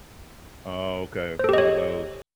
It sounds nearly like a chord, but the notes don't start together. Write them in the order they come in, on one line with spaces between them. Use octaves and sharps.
C5 A4 G4 D#5 C#5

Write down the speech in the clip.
Oh, okay. One of those.